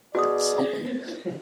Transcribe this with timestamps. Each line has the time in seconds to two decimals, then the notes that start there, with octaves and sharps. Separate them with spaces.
0.15 B2 F#4 G#4 D5 D#6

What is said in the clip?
Got something.